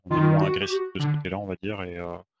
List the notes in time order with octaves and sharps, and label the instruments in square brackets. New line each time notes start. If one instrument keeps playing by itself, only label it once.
[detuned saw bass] D#3 [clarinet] F4
[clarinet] F#4
G4
F#4
[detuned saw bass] D3